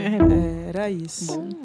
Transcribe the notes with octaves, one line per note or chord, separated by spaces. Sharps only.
G#1 F2 E4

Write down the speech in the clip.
É bom. era isso.